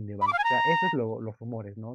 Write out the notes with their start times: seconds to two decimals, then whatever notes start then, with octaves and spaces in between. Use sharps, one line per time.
0.21 B5
0.27 D6
0.33 F5
0.38 G#5
0.44 A#5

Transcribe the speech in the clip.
in the Bank. O sea, eso es lo, los rumores, ¿no?